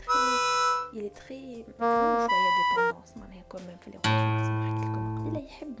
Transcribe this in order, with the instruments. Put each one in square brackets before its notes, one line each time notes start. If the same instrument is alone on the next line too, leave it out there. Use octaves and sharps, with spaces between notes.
[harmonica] B4 E6
[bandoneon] A#3
B5
A#4
[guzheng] A2